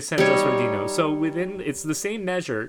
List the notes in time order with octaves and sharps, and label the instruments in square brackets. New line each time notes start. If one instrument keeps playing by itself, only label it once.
[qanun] G3 D#4 C#5